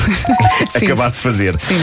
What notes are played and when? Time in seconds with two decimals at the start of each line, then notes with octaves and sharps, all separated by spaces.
0.25 F5
0.31 F#5
0.38 A#5
0.45 F#5
0.51 C6